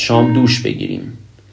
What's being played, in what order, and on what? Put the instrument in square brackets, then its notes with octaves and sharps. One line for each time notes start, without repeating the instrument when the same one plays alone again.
[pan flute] D#4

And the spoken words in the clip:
شام دوش بگیریم.